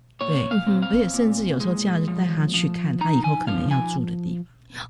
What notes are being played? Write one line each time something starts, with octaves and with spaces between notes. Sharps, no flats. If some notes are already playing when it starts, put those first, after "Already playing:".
A#2 C#5
F5
C4
F5
A#2
G#3
F3
F3
D#4 A#5
G#5
F3 F5
G#5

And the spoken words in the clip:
对，嗯哼，而且甚至有时候假日带他去看他以后可能要住的地方。